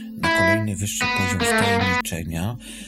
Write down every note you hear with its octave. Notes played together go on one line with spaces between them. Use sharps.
E4
B3
A#3
A3
A#3
B3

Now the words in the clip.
na kolejny wyższy poziom wtajemniczenia